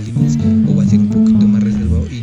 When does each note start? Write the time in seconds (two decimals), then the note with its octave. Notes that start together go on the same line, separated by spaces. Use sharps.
0.16 D3 A#3
0.39 G2 A3
0.64 D3 G3
0.87 G#2 G#3
1.10 A3
1.34 G#2 G#3
1.82 E2